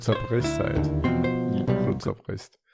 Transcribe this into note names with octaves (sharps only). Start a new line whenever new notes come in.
C5 C#5
D2 E4
D#2 D3 D#3
E2 B2 F3 C4 C6
C5
C2 B2 F#3 G3